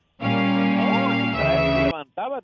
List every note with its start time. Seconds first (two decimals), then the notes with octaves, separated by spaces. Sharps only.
0.21 A#2 G3 A#3 C#4 F5
0.77 F5
1.33 D2 C#3 E3 E5